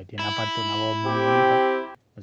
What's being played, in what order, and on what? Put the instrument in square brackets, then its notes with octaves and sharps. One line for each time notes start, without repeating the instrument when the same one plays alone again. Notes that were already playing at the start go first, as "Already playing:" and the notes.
[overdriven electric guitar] E4
[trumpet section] C4 G4